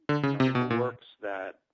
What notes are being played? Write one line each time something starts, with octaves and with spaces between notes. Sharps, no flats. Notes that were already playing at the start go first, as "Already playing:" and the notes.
D3
C#3
C3
B2
A#2